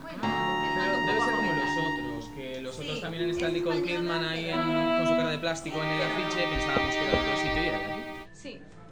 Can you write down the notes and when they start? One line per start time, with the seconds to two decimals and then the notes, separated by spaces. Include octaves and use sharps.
0.23 D2 A#5
3.17 F4
4.53 B3 E4
5.72 D#4 G4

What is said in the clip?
Bueno, ah, muy bien. Pero debe ser como los otros, que los Sí, otros también han es estado Nicole Kidman ahí en- pero- con su cara de plástico Sí, en el afiche, no. pensábamos que era de otro Ah. sitio y era de aquí. Sí.